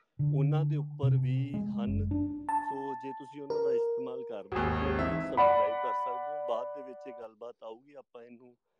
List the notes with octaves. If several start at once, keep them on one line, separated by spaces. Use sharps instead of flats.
D3
C3
G#3
F#1
D4
A5
A#4
G#1 D#2 F#4 G#5
C#4 G4 G#4
E3 C4 D#4 E5
D5 F#5 B5